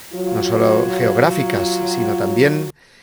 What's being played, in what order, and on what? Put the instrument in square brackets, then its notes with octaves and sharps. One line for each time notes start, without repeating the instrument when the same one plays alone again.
[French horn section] F#3 F4